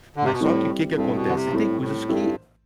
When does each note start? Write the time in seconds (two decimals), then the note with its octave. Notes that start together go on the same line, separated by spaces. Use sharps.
0.16 D3
0.24 C3
0.32 B2
0.41 A2 G3 C4 E4 A4
0.96 G2 G3 C4 E4 A4
1.15 B2
1.29 D3
1.35 C3
1.46 G2
1.52 A2 G3 C4 E4 A4
1.81 A2
2.09 G2 G3 C4 E4 A4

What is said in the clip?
Mas só que o que, que acontece? E tem coisas que